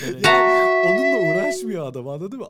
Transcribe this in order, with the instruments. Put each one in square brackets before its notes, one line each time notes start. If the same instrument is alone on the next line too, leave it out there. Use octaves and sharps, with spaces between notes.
[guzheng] F#4 A5 A#5 [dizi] E5